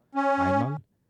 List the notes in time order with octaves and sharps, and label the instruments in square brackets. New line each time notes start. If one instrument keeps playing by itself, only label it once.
[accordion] C#4